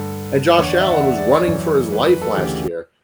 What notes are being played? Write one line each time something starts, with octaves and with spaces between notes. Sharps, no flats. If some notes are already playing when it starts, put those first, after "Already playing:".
Already playing: G2 D3 A4
E2 D3 C#5
D5
E5
F#5
E5
D5
C#5
F#2 E3
B4
B4
A4
D2 C#3 E3 G4